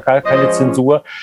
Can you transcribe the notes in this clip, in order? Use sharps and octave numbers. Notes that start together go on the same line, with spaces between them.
F3 G#3 C#4 C5 D#5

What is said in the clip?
gar keine Zensur,